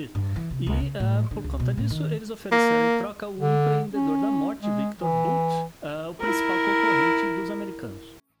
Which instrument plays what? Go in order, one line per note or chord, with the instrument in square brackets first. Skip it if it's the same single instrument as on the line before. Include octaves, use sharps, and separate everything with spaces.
[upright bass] G2
E3
C3
C#2
C#3
A2
D3
C#2
B2
A2
D#3
[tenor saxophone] A#3
[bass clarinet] D3
C#4
G#3
E3
[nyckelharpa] E4 A#4